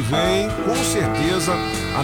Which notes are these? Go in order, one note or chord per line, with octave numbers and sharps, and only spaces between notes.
A2 E5
E3
A2
A2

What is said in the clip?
vem, com certeza, a